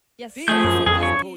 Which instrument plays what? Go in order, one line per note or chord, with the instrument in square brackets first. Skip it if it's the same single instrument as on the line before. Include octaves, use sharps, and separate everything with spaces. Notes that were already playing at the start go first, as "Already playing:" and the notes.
[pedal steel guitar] F3 G#4 G6 [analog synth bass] A3
[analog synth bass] F#2
[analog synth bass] F2 [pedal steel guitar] G#4
[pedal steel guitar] C#5